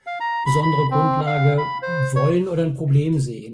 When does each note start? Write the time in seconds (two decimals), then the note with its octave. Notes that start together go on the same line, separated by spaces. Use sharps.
0.07 F5
0.20 A#5
0.46 B5
0.62 B5
0.91 C4
1.26 F5
1.58 B5
1.82 C5
2.16 C#5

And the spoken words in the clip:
besondere Grundlage wollen oder ein Problem sehen.